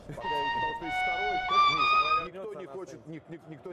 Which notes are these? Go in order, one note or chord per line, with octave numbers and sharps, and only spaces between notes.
A#5
F#5
D6
D#6